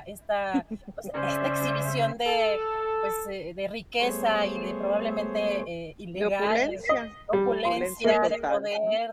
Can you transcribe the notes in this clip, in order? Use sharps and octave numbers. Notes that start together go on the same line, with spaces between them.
C#3 C#4 C5 D5 E5
A4
G3 A3 B3 G#4 C5 C#5
D#5
G3
C6
A#3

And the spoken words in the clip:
esta, pues, esta exhibición de pues eh, de riqueza y de probablemente eh, ilegal, opulencia, de poder,